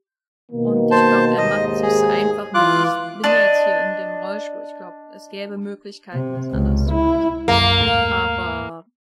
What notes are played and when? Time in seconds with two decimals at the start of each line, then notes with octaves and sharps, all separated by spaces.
0.52 B2 D#3 A#3
0.91 C5 A5
1.38 D#2 G#2 D#5
1.82 G#4
2.54 E3 F4 D6 F#6
3.24 D4 D#5
6.13 C3
6.51 C#2
6.91 E4
7.48 B1 F#2 A#3
7.79 D#2 G#2 A3